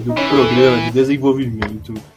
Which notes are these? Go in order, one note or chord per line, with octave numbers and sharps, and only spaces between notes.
D#4
E3 C#4
G#4
A4
C5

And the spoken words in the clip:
do programa de desenvolvimento